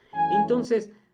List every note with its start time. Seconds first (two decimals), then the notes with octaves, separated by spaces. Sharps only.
0.13 F#2 E3 A3 C#4 G#5